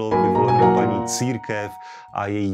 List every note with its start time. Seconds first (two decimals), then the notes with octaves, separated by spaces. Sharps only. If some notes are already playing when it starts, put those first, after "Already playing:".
0.11 F#3 A#3 G#5 B5
0.35 B2 A#5
0.48 G#5
0.58 F#3 A#3 F#5 A#5
0.82 A#2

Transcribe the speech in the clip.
vyvolenou paní církev a její